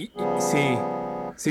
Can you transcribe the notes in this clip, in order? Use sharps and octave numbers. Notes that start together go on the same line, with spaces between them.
C#3 F3 G3 B3 G#4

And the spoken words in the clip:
y, y- sí, sí,